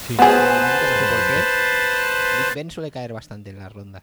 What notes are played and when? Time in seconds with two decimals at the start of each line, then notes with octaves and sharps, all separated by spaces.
0.19 B3 G#4 B4 C5 A5